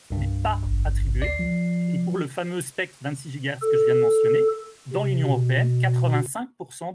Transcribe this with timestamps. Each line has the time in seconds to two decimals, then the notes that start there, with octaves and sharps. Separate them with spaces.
0.10 C2 G2
0.66 G#1
1.22 D2 D5 C7
1.39 F3
3.62 A4
4.93 C3
5.26 B2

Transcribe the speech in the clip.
qui n'est pas attribué. Et pour le fameux spectre 26 GHz que je viens de mentionner, dans l'Union européenne, 85%